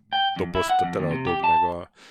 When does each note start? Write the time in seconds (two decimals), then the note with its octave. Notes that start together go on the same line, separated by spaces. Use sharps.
0.13 G5
0.36 F2
0.55 E4
0.69 F#5
0.84 F2
0.99 D#2
1.11 C3
1.27 G4
1.44 A5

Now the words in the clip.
dobozt, a tele a dob meg a